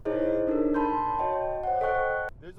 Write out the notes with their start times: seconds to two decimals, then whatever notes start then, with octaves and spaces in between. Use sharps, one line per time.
0.05 D#4 E4 G#4 C5 C#5 D#5
0.47 D4 D#4 A4 A#4
0.74 A5 B5 C6 G6
1.19 F#4 C#5 D#5 G5
1.64 C5 F#5
1.81 A4 D#5 G5 C#6 F#6